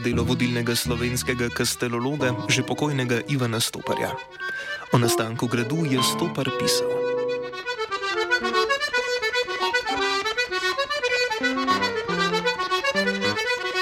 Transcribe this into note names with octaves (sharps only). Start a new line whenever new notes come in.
F2 D#3
E3
D#2
G#2 B2 D4 D#4 B4
G4 C5 A#5
G6
F4 F#5 C6 D6
C#3 G#3 A3
D2 A2 C6
D#2 C3 F#4 B4
F4
A#3
A4
B4
A#5
C#4 G4 G5
C6
D7
C4
G2
A#4
F3
A5
G3
G#2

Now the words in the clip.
delo vodilnega slovenskega kastelologa, že pokojnega Ivana Stoparja. O nastanku gradu je Stopar pisal.